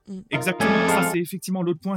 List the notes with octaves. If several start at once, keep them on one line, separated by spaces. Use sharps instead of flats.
D#4 F4 A#4
F2 A3 C#4 A4 D5 D#5 G#5
G#3 C5 F5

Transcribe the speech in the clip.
Exactement, ça c'est effectivement l'autre point.